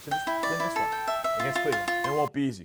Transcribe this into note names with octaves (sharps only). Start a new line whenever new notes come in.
G5
E4
D5
E4
A4
G5
E5
E5
F4
F4
F4
F4
C6